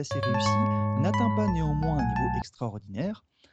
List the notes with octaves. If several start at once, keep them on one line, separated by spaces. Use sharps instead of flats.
G#2 C#5
C#5
G#3
A5
G#2 C#6
G#3
G#2
G#3
G#2 B5
G#3
B1 A5
B2 F#3 A3
B1 F#5
B2 F#3 A3 G#5
B1 A5